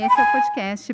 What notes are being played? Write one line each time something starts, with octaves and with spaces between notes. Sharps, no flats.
G5
B5
G#5